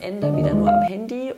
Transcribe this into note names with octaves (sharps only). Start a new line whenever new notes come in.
D3 D5
D#2 D#5
D5
G#3
F5